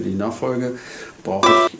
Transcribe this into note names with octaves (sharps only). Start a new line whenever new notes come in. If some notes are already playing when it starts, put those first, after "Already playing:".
F4 C#5 E5 D6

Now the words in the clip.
die Nachfolge, brauche ich